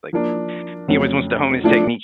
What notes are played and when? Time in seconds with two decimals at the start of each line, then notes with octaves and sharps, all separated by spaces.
0.13 F3 A#3 D4
0.88 F2 C#3 F#3 A3 C#4
1.63 F3 A3 D4 F4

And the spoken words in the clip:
Like, he always wants to hone his technique.